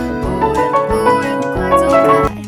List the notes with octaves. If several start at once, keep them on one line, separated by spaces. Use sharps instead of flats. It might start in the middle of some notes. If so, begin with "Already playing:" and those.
Already playing: B3 E4 B4
D3
F#3
D3 A4 A5
D4 B4 B5
D3 C#5 C#6
A3 A4 A5
C#3 B4 B5
C#4
C#3
F#3
E4 C#5 C#6
C#4
E5 E6
D3 C#6